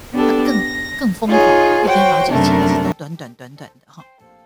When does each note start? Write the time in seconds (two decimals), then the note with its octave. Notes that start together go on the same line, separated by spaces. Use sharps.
0.13 B3 D4 G4 A4
0.48 A#6
1.27 D#4 F4 G#4 C#5
1.86 F#4 C5 C#5 G5
2.31 F#2 C3 A3 D4 A#4